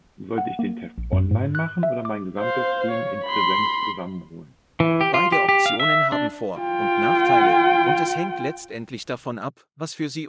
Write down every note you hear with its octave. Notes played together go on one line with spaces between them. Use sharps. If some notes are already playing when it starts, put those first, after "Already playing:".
F#5
A#3
A#1
F#2
G#2
F#6
E5
D6
C5 F5
C#5
B5 C6
E3
G4
F4
G4
G4
F5
E5
D4
F4 G5